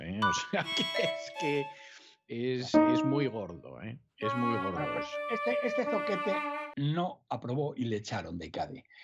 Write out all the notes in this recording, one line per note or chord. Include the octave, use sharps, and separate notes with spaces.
B5 D6 F#6
E4 C#6
D5 E5
C#5 A5
D#4
C#4
D4
D5
D4